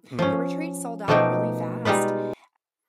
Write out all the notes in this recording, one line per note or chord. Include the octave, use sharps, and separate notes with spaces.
F3 C#4
B2 F3 A3 A#3 D#4 G5
G3 G#3 D#4 F4 B4